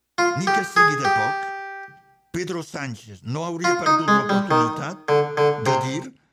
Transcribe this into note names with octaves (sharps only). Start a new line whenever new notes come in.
F4
G4
G#4
G4
F4
D#4
G#3
G3
D#3
D3
D3
C3